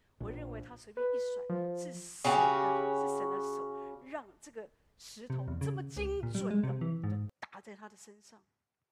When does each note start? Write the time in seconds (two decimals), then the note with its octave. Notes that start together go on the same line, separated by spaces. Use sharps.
0.20 A#1
0.97 B4
1.49 F3
2.24 C#3 C#4 F#4 G4
5.30 C3
5.48 E2
5.61 C#3
5.97 C#2
6.23 A#2
6.35 G3
6.51 G#3
6.64 C3
6.81 E3
7.04 G#2